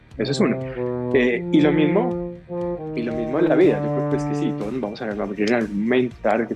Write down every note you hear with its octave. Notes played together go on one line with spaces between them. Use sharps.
C3
B2
F3
F3
D#3
D#3
D#3
D3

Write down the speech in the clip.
eso es uno. y lo mismo y lo mismo en la vida, yo creo que, es que sí, todos nos vamos a morir en algún momento,